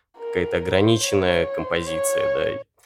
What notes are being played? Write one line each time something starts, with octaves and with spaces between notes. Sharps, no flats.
A#4
C5
C#5
C5
C#5